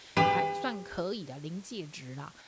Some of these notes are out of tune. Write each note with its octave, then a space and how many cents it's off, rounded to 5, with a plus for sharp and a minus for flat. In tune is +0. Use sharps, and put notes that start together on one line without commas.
G4 +40 B4 +35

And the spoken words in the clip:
还算可以的临界值啦。